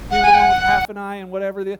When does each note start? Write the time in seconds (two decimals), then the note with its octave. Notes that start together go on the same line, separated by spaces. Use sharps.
0.11 F#5
0.23 G#5
0.34 F#5